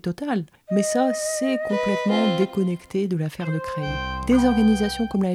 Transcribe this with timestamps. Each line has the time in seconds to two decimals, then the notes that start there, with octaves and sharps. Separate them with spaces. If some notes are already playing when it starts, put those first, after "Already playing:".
0.68 D#5
1.70 B4
2.08 C4 F4
3.40 C5
3.82 C2 G5
4.32 B3 G5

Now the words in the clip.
total. Mais ça, c'est complètement déconnecté de l'affaire de Creil. Des organisations comme la